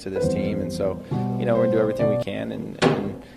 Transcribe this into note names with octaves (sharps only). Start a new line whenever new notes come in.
B4
F2 E3 G3 B3 C5
B2 G3 B3
C5
B2 B3 D5